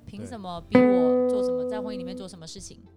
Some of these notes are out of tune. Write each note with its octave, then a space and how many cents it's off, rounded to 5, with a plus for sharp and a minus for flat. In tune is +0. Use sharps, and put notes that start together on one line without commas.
B3 +25